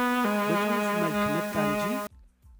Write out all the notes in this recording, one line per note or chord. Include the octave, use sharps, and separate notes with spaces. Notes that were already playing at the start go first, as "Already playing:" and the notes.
Already playing: B3
G#3
G#3
G#3